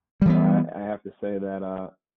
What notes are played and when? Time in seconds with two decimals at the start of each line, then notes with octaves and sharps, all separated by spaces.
0.22 G3
0.26 E3
0.30 B3